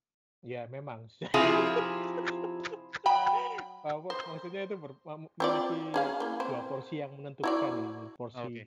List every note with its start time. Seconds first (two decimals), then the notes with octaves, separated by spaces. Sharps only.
1.34 C3 F3 E4 F4 G#4
3.06 F#3 G5 B5
4.10 C5
5.40 C4 F4 D5
5.94 C#4 G#4 F5
6.20 A#3 E4
6.40 C4
7.44 E4 F#4 D5